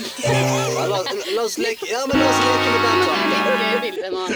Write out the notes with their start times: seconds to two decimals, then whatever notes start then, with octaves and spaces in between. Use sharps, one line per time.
0.23 C3 D5 E5 G#5
0.67 A#4
2.13 G2 C4 C#4 D#4 F#4 A#4 C#6 F#6
3.11 G3 A3 G4 G#5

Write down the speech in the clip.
Ja, la, la, oss leke, ja, men la oss leke med Ja, den men det er litt gøy bilde nå.